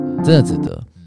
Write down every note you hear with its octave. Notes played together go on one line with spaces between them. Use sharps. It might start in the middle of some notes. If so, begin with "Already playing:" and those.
Already playing: D3 C4 F4
F3
D3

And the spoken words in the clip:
真的值得。